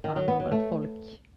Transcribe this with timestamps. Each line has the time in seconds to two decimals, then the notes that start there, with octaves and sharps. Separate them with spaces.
0.04 D#3
0.16 F#3
0.28 B3
0.40 F#3
0.52 A3